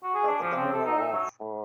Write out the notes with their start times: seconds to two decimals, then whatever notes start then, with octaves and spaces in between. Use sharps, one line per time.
0.03 F#4
0.15 G#4
0.27 D4
0.42 F3
0.56 C4
0.73 A4
0.85 D#4
0.99 E5
1.13 F#3